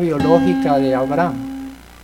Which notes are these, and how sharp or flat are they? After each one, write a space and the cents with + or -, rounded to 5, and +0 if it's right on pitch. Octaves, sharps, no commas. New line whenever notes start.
C4 +45